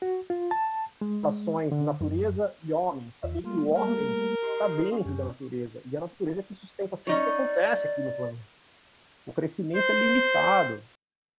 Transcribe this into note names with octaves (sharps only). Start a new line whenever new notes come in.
F#4
F4
A5
G#3
D3
F#2
E2 F4 E5
G3 A3 A#3 F4
A#4
G4 D#5 C6
C#4
F#2 G4
C#4 D#4 C#5 D5
C5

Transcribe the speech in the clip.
Relações natureza e homem, saber que o homem está dentro da natureza, e a natureza é que sustenta tudo o que acontece aqui no planeta. O crescimento é limitado.